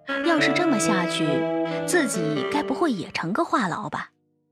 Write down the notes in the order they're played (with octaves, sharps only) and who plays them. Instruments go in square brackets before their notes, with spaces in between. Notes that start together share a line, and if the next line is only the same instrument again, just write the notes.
[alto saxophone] C#4
D4
[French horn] D3 [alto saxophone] E4
[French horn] E3
E3
[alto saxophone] E4
D4
C#4
A3
G3